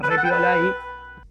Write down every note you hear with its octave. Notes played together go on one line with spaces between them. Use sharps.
B4
A4
F#5
G5
B4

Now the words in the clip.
re piola y